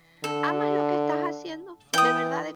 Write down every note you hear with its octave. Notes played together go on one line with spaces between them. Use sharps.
D3 A4
E3 G5 D#6